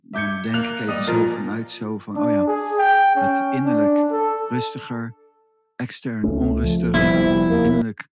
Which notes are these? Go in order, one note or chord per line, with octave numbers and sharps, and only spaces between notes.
E5 D6 G6 G#6 C#7
A#3 F#6 F7
G3 D#5 D#6
A#2 F3 A#4 A6
D4
G#4
G5
C#4
D4
A4
C#2 A3 C#4
F3
F1 C3 G3 B3 E4
D#2 A#3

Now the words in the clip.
dan denk ik even zo vanuit zo van, oh ja, het innerlijk rustiger, extern onrustig. Innerlijk